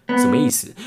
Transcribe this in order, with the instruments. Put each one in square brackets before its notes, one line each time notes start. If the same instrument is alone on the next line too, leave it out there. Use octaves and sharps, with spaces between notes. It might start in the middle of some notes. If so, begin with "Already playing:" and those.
[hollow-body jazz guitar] B3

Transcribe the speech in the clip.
什么意思？